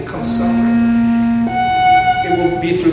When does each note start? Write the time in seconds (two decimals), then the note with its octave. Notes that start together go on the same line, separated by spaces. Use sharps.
0.21 A#3
1.50 F#5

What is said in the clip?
will come suffering. It will be through